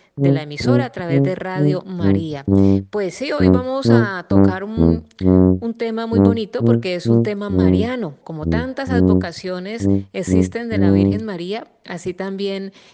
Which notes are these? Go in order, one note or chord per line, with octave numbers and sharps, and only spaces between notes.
C#3
B2
C#3
D3
G2
G2
F#2
A#2
G2
E2
F#2
G2
A#2
A#2
F#2
E2
F#2
G2
F#2
G2